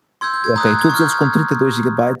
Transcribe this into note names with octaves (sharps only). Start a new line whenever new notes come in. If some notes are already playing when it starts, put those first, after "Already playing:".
C6 E6 G6 G#6
G6
G#6
A#5 D#6 F#6 G6
G#6
G#6
C#6 G#6
F6
G6
G#6